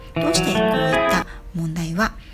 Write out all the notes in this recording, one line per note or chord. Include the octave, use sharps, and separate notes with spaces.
E3
F#3
A3
C4
E4 G#4